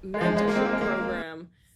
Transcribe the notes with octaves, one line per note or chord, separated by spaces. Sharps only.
G#3
F3
G#3
G#3
A#3
C4
A#3
G#3
A#3